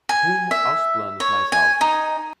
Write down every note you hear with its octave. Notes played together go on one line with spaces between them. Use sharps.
G#5
E5
C#5
G#5
D#4